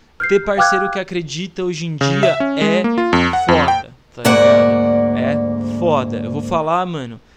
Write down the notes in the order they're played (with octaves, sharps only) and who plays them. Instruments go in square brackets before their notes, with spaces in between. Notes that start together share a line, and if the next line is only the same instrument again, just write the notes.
[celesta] F6 G6 C7
F5 G5 D6 F6 F#6 G#6
[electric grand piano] C#3
E5
C#4
G#3
A#3
F4
F2
F#5
F2
G5
[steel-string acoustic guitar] D2 G#2 A#3 D5 F#5